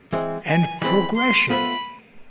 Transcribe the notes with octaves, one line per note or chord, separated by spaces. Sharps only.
E3 G#3 C4
G#5
E3 G#3 C4 B5
C6
B3 F4 A4 C5 E5 B5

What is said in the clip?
and progression.